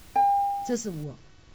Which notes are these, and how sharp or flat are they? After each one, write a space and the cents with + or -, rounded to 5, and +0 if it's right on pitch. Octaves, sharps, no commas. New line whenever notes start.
G5 +40